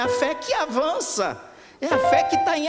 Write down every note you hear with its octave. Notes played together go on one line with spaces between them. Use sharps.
B4
C5
F5
G5
G5